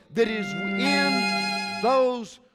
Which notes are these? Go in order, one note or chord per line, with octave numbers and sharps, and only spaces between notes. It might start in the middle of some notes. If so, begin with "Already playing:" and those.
G3 F5
G#5